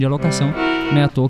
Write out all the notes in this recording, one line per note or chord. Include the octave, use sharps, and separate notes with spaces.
C3 G3
E4 F#4 A#4